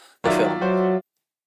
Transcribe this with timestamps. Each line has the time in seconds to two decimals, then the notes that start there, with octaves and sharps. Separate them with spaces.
0.24 D#3 F#3 F4 D5 E5
0.61 F#3 F#4 C5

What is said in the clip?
The film.